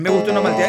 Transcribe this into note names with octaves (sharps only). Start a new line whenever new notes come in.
G#2
G#2
A2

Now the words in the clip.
me gusta una malteada